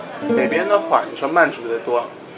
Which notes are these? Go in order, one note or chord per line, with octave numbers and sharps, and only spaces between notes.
D4
A#3
C#4
A#3
E4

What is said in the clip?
北边的话，你说慢煮的多，